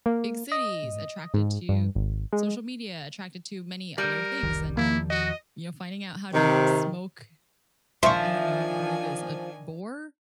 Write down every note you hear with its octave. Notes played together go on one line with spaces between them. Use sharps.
A#3
D#5
G#2
G2
G#1
G#3
G3 A#4
F1 C2 D#3
E2 D#3 F3 A#3 E4
F#4 D#5
C3 D#3
D#3 F3 D4 E5 G#5 C6 C#6